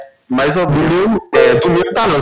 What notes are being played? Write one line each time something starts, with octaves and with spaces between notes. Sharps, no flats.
D#4 G#4 A#4 E5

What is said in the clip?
Mais ou Do menos. meu, é, do meu tá não.